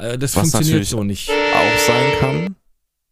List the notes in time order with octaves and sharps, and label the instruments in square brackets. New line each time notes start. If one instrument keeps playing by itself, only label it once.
[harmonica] D4 A4 A#4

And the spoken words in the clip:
Äh, Das Was funktioniert so nicht. Auch sein kann,